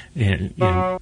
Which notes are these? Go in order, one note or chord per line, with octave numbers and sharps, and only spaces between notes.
F#3